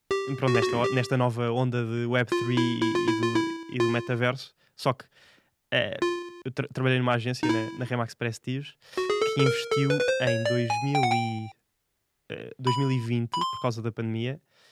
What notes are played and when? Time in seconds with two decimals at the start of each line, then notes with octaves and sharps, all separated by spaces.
0.11 G4
0.48 F#4
0.55 G4
0.62 F#4
0.84 G4
2.32 F4
2.57 E4
2.81 E4
2.95 F4
3.08 E4
3.22 F4
3.35 E4
3.80 F4
6.02 F4
7.43 D#4
7.49 E4
8.97 F#4
9.10 G#4
9.22 A4
9.40 A4
9.46 A#4
9.71 A4
9.90 B4
10.01 B4
10.08 C5
10.27 C#5
10.46 D5
10.70 G#5
10.95 G5
11.03 F#5
11.12 G5
12.67 B5
13.34 B5
13.41 C6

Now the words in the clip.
pronto, nesta, nesta nova onda de Web3 e, e do, e do metaverso. Só que eh, eu tra- trabalhei numa agência na, na Remax Prestige que investiu em 2000 e, eh, 2020, por causa da pandemia,